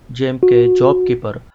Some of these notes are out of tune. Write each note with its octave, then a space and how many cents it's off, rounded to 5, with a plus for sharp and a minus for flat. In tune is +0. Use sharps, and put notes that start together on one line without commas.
F#4 -20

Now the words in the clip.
જેમ કે જોબ કીપર